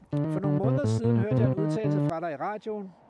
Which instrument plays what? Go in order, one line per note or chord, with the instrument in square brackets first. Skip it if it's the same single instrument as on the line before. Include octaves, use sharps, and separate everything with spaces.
[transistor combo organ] D3
D#3
D3
C3
A2
A#2
C3
A#2
C3
D#3
D3